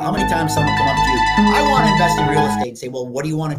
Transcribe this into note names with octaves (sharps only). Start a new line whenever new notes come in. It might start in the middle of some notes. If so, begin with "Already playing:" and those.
Already playing: D#3 F#5
G#1 A5
G#1 A5
B5
A5
B5
G#1 A5
B5
A5
B5
G#3 A5
B5
A5
B5
D#3 A5
B5
A5
G#3 F#5
G#5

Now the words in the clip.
How many times someone come up to you? I want to invest in real estate and say, well, what do you want to